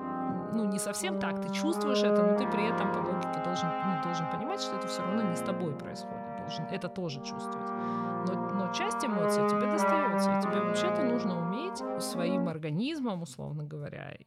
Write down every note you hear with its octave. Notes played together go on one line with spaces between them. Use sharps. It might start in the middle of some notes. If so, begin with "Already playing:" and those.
Already playing: G2 F3 G#3 C4
G#3
G3
G#3
G#2 F3 G3 A#3
G#3 C4
G#3 C4
A#2 F3
G3 A#3
G3 A#3
A#2 F3
G3 A#3
G#3
G3
G3
A#2 F3 G#3
G3 A#3
G#3 C4
A#3 C#4